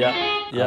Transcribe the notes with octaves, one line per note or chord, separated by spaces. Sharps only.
C#5
A4
F4
G#4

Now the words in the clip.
Ja, ja.